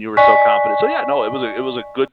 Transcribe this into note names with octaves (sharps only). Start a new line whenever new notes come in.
D5 D#5 G#5 C#6 F#6 B6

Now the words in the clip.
You were so confident. So yeah, no, it was a it was a good.